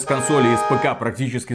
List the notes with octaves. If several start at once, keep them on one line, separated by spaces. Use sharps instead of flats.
G#4 A#4 D#5 G5 G#5